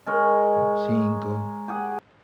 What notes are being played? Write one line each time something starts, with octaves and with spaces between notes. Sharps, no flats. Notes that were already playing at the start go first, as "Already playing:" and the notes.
G#3 A#4 C#5
G4 G#4 F#5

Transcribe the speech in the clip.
5.